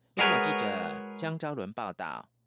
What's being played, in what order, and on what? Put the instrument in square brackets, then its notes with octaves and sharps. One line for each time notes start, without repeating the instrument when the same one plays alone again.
[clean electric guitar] G#3 F#4 G#4 A#4 B4 C#5